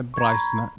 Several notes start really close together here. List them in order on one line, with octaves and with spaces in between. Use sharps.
C#6 G#6 A#5 B5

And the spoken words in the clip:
Pricena